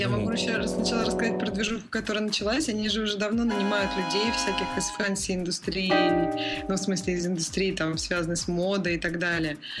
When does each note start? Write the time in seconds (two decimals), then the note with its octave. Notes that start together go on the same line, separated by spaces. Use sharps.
0.12 E2 G2 B2 F#3
3.50 C4 D#4 F5 G#5 B5 F#6
5.90 D4 D#4 G4 D#5